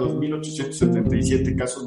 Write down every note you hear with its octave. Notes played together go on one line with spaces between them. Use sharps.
D#3
B2 F3 A#3
A1 F2 C3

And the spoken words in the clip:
2.877 casos